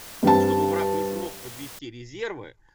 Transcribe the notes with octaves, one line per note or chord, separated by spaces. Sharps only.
G2 G3 C4 A5